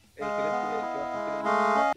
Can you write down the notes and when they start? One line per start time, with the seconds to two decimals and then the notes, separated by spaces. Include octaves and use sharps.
0.20 G#3 D#5 F5
0.51 B3
0.82 E4
1.13 G#3
1.45 A3 D#5 F5
1.75 C#4